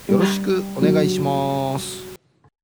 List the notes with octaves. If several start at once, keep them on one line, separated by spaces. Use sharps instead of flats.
G3
F#3